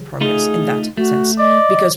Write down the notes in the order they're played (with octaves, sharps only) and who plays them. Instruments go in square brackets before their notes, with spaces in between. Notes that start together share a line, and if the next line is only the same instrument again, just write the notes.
[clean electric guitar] A3 D#4 F4 [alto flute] G#4
[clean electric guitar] A3 [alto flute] F#4
[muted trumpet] D5 [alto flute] D#5